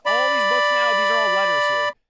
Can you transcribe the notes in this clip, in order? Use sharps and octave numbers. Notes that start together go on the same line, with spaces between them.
D5 B5